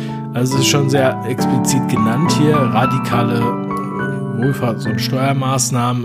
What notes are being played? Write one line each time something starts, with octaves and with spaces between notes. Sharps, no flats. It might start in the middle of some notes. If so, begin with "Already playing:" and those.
Already playing: C#3 E3 A3
A5
A2 E3 G3 B5
F#5
D3 F#3 A3 G5
A5
C#6
B2 F#3 A3 B5
D6
E6
D3 G3 D6
B5
C#6
C#3 G3 F#6
G6
B2 A3 A6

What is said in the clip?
Also es ist schon sehr explizit genannt hier, radikale äh, Wohlfahrts- und Steuermaßnahmen,